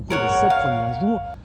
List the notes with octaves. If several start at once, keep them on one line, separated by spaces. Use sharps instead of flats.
A#4 C#5 F#5
F5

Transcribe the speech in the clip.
cours des sept premiers jours,